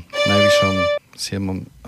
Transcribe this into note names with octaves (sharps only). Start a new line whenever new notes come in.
D5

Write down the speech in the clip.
najvyššom 7.